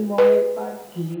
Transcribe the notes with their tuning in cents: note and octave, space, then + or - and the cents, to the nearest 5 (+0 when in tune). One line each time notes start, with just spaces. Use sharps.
B4 +0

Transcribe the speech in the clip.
mulai pagi